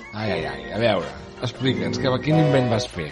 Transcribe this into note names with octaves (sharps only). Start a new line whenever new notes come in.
G3 A#3 F4
B1 G#2
G2 F#4 B4 D#5 F#5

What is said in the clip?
Ai, ai, ai, a veure, explica'ns, que, quin invent vas fer?